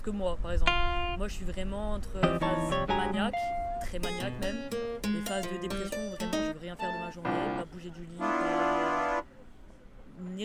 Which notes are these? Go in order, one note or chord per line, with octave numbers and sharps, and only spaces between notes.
F4
E3 F3 G3 C4 G4 D#5
E2 E3 D#4 C#5 A5
F2 C3 G3 C#5
G2 F#3 G#3 G4 G#5 A#5
G#3
F5
G#4
B2
C#4
A#3
G#3
F5
F3
G3
D5
A3
D#4
F#2 A3 A5
C2 A#2 A#3 C4 D4
B3 D4 E4 F4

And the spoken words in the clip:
que moi, par exemple. Moi, je suis vraiment entre phase maniaque, très maniaque même, et phase de dépression où vraiment je veux rien faire de ma journée, pas bouger du lit, pas ni